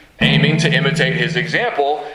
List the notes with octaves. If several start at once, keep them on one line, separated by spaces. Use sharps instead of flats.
D3 E3 F#3 A3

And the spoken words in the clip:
aiming to imitate his example.